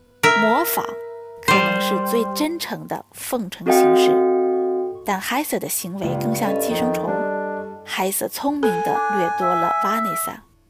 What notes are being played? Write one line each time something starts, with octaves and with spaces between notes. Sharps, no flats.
A#4 E5
G3 C5
C4 F#4 A4 D#5 F5 G5
C#2 G2 A#2
C#4 A4 D#5
F2 D#3
G3 D4
A4 G#5
D4
E5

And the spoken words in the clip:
模仿，可能是最真诚的奉承形式。但海瑟的行为更像寄生虫。海瑟聪明地掠夺了瓦内萨，